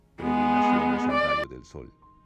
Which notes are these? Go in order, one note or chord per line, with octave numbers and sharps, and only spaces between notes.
G#3 B3
D5